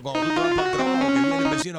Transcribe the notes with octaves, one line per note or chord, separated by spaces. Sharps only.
D#4
F4
F#4
C4
C#4
D#4